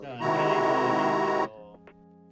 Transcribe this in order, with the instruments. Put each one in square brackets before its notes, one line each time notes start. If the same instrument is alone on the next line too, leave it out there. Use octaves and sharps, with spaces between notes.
[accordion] C3 D#3 G#3 E4 F#4 A#5